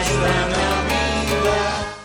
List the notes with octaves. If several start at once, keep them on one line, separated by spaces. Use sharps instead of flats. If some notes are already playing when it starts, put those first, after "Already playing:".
C3 G#3 G4
E4
D4
A#3 E5 G#5
C#3 A3 D5
G4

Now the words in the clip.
esta Navidad.